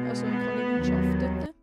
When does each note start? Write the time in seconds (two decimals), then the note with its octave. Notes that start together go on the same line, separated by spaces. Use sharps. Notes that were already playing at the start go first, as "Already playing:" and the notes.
Already playing: B2 G#3
0.29 B3
0.78 D#2 D#3 F#3